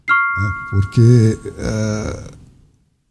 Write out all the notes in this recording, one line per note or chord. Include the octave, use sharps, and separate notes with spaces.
C#6 F6 C7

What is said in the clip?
né? porque uh,